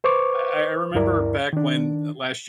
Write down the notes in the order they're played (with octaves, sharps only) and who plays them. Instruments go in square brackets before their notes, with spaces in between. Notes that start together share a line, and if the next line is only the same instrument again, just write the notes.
[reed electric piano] B4 C5 C#6 D6
D2 G2 E4 A#4 D5
D#3 D4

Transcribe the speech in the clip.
I, I, remember back when last